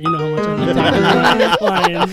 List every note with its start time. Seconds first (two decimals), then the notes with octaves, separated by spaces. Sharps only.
0.05 D#6
0.19 A#4
0.37 G#3
0.57 C3
0.79 G2
0.96 G3
1.13 B3
1.33 A3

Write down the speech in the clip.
You know how much I love talking about Lions.